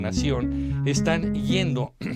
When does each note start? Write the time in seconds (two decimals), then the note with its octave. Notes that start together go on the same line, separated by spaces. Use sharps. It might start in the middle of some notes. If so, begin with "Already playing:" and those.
Already playing: F#2
0.17 C#2 B3
0.42 C#2 C#4
0.70 C#3
0.96 F#1 G#3
1.22 F#1 G#3
1.49 C#3 B3